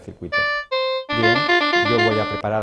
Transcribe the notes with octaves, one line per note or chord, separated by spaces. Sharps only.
D5
C5
D4
F4
D4
F4
D4
F4
D4
F4
D4